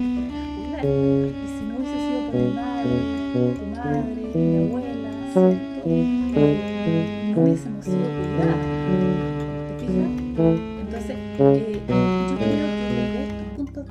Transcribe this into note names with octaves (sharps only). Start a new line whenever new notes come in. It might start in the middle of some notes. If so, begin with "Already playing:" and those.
Already playing: B3
D4
C#3 C#4
C#4
D4
B2 C#4
B2
B2
D3 B3
E3 B3
C#4
F#3
E3 B3
D3 G#3
E3
C#3 E3
D3 F#3
E3
F#3
F#3 B3
E3 A3
G#3
C#3
B2 F#3
A2 G#3
B2